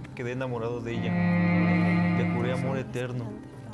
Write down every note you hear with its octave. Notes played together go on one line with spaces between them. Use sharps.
G#2 F3